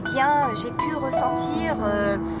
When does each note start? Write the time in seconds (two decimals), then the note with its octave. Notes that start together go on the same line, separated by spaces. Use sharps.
0.05 E3 F#6
0.30 E3
0.42 D6
0.55 E3
0.79 E3 B5
1.04 E3
1.13 E5
1.17 F#5
1.29 E3
1.54 D2
1.79 D2
2.04 E3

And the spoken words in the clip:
bien, j'ai pu ressentir euh,